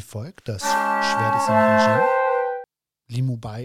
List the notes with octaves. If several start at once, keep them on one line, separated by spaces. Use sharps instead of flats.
G#3 C#4 G4 A5
A3 C5
B4 G5